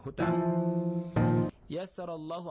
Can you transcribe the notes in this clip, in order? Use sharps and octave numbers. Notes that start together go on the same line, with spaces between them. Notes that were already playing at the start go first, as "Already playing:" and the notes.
E3 F3
A#2 D#3 F3